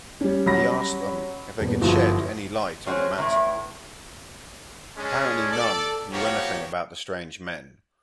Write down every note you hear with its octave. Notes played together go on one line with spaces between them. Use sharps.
G3 C#4
F#3 B5 A#6
D#1 B3
G1 F3 E4 F#4
F#3 G#3 C4 C#4
E2 A2 C3
G#3 C#4 D4
A4 D5
F3 A#3 B3 F#4 G4 C#5